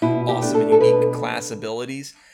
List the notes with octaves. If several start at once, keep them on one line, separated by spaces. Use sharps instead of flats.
B2 E4
G4
A3 D4
A4
A4
B2 B4